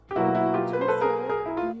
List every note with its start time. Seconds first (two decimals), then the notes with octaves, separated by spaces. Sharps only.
0.11 G4
0.16 B2 F#3 A#3 E4 F#4
0.35 E4 F#4
0.54 F4 G4
0.73 B4
0.81 C5
0.88 A4 B4
1.01 G#4 A#4
1.29 G#4 A#4
1.46 E4
1.57 F4